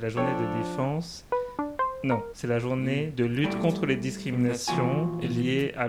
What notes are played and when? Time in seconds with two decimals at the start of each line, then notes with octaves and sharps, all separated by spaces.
0.17 F3 D4 A4 C#5 G5
1.32 B4
1.59 D4
1.79 C5
2.11 A#4
3.44 G3 A3 E4 D5
4.68 A#2 E3 F3 F#4 G#5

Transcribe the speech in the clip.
la journée de défense. Non, c'est la journée de lutte contre les discriminations discrimination liées à